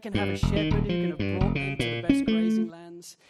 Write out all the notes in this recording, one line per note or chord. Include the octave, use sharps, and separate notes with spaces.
G2
F1
D#3
D#1
F3
G2
F1
C#3
A#2
C#4
A3